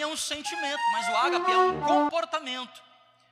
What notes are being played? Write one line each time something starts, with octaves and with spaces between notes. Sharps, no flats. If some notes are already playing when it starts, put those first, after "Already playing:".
G#5
A#5
F5
F4
F#4
D#2
D4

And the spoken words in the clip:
é um sentimento, mas o ágape é um comportamento.